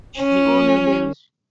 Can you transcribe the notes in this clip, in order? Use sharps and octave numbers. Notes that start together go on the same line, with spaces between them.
C#4